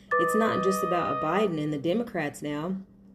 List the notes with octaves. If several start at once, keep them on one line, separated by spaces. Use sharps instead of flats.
B4 D#5 D6 A6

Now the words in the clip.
It's not just about Biden and the Democrats now.